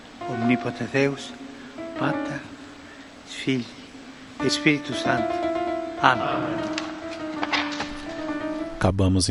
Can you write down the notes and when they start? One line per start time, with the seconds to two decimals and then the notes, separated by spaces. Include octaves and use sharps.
0.21 F4
0.32 F#4
0.42 F4
1.78 E4
1.96 D#4
2.08 C#4
2.13 D4
4.40 D4
4.92 E4
5.05 F4
5.17 E4
5.30 F4
5.43 E4
5.55 F4
5.67 E4
5.97 F4
6.15 E4
6.32 D#4
6.49 E4
6.58 D#4
6.67 E4
7.02 E4
7.19 D#4
7.36 D4
7.54 D4
8.06 E4
8.18 D#4
8.28 D4
8.40 D#4
8.59 E4